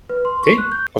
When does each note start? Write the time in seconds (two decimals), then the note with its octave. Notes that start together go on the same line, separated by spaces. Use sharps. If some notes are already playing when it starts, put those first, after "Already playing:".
0.10 B4
0.25 C6
0.43 C#6
0.58 F#6
0.72 G6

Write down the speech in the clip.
Sí. O